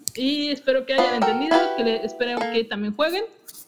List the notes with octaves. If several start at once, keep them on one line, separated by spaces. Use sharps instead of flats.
B3 D4 F4
F#4 A4 A#4 G5
E4 F#4 G4 B4
A#3 A4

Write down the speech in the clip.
y espero que hayan entendido, que le, espero que también jueguen